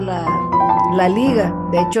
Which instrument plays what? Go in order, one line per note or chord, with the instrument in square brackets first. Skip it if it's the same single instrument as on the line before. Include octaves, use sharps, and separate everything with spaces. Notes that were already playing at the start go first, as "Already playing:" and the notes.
Already playing: [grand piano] B1 B2 G3
[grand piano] F2 E3 B3 [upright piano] C6
[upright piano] B5
G5
A5
B5
[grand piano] G1 F2 D3
[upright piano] A5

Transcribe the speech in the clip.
la, la liga. De hecho,